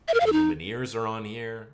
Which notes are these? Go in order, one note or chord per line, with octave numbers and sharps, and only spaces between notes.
E5
A#4
F5
A4
D#4